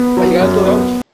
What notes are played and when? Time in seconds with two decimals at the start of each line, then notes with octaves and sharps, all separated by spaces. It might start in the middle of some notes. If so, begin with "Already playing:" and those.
Already playing: B3
0.17 F#3
0.40 F#2
0.65 B3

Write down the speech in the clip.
para llegar al dugout.